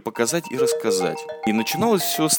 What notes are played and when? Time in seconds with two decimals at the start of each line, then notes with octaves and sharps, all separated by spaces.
0.15 A#5
0.29 D#5
0.44 A#5
0.58 A#4
0.72 D#5
0.87 A#4
1.00 G5
1.15 A#5
1.29 D#5
1.43 G5
1.58 A#5
1.72 G5
1.86 D4
2.00 F5
2.14 F5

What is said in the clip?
показать и рассказать. И начиналось все с